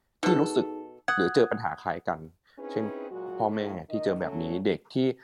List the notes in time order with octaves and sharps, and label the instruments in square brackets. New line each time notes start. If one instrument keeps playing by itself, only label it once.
[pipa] B2 A4 [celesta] D#4 G#4
[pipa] F#5 [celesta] D#6 F#6 G#6
[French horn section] C4 C#4 D#4 E4 G#4 B4
A#2 F#3 G#3 F#4
A2
D#3 D#5
F#3 A3 C#4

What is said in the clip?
ที่รู้สึกหรือเจอปัญหาคล้ายกันเช่นพ่อแม่ที่เจอแบบนี้เด็กที่